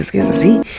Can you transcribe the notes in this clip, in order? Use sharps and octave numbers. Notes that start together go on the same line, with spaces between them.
E3 A#3 C#4 E4